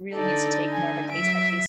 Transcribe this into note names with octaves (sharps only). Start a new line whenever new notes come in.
D3 D#4 A4 D5
G#5
F#3 E5 D7